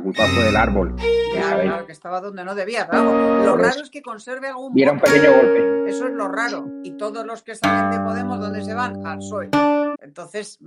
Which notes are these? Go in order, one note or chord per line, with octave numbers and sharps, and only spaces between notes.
F#2 C3 D#6 E6 A#6 C#7
B1
A#4
G3
A#3 C#4 D#5
C#4 A#4 C#5
G2
D4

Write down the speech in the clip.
culpa fue del árbol. Ya, claro, que estaba donde no debía, pero vamos, lo raro es que conserve algún Y era un pequeño golpe. Eso es lo raro. Y todos los que salen de Podemos, ¿dónde se van? Al PSOE. Entonces,